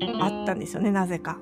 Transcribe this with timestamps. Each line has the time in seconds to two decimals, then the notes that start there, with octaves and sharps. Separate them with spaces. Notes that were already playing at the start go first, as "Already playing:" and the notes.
0.02 F#3
0.08 A#3
0.13 A3
0.19 D#3
0.25 G#3